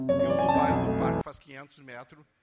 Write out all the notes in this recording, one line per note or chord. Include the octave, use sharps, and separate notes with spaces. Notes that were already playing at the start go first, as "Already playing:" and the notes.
Already playing: C3
F#1 C#5
E3 C#5
D5
C#3 G#5
A5
F2 G#5
B1
A3
E3